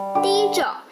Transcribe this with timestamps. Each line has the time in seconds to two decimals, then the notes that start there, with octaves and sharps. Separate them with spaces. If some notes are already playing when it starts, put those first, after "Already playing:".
Already playing: G3
0.15 D3 G4